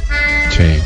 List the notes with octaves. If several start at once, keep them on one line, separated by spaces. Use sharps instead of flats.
D4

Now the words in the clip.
Sí.